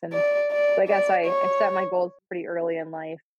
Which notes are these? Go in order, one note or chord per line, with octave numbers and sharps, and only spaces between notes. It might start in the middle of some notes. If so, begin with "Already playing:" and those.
D5
D5
D5
C#5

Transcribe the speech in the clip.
And so I guess I, I set my goals pretty early in life.